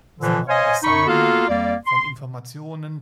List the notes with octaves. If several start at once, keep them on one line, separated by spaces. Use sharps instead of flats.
A#2 D3 E3 F3
C5 C#5 D#5 F5 G#5
F#2 D#4 B5 C#6
A#3 B3 F4 F#4 A4 F5
F2 G3 A#3 D5
C6